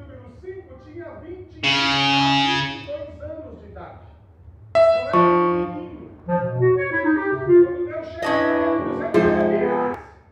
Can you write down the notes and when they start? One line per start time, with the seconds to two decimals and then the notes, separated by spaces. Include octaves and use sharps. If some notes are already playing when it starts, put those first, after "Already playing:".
1.64 C#3
4.75 E5
5.13 F3 C#6
6.28 F3
6.42 B2
6.61 F#4
6.77 C#5
6.91 E4
7.05 D#4
7.16 G4
7.32 C3
7.47 F4
8.22 E3 C#4 D4 D#5
8.77 F#1
9.14 G#2 C3 F3 G#3 C5
9.60 B3